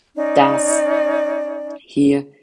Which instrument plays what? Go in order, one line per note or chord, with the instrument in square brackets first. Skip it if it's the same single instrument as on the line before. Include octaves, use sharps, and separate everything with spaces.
[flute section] C#4 D#4 D5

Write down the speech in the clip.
dass hier